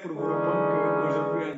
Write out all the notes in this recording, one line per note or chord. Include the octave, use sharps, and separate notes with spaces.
D3 E3 G#3 C#4 D#4